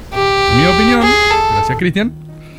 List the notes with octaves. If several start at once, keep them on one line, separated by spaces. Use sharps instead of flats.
G4
G#4
A4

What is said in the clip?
Mi opinión, gracias Cristian,